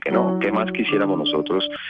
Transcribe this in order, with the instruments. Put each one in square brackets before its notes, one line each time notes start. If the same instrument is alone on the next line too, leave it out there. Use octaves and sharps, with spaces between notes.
[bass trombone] F#3 [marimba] E4
[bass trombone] F#3
[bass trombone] D3 [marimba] D4
[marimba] D5